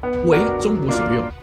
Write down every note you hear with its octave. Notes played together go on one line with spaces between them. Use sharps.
B3
D4 F#4 A#4
F#3
A#3 D4 F4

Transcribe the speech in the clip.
为中国所用，